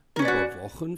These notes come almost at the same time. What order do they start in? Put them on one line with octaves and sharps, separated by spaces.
A#4 C#4 B4 D5 F#4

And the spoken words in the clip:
über Wochen,